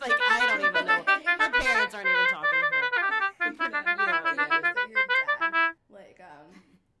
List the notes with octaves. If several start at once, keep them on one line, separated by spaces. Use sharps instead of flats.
D5
B4
A4
B4
C5
D5
B4
A4
G4
F4
A4
B4
C5
A4
B4
C5
B4
C5
D5
C5
D5
C5
B4
B4
F4
G4
A4
G4
F4
E4
D4
F4
G4
F4
E4
E4
D4
E4
F4
B4
C5
B4
C5
D5
E4
E4